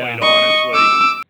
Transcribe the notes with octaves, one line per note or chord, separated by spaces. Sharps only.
D#5 C#6
D6 E6